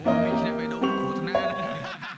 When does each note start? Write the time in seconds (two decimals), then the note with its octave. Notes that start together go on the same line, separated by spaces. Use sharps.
0.05 E3 A#3 C#4 D#5
0.30 A#3 G4
0.81 G3 B3 C4 G4 C#6 F7
1.35 C#5